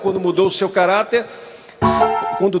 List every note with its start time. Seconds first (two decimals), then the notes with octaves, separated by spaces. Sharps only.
1.82 D2 F#4 B5 C#6
2.00 A4 F5 G5 A5 A#5 E6